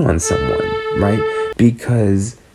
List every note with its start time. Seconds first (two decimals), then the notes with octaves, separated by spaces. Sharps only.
0.23 A4
0.58 A4
0.94 A4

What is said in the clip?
on someone, right? Because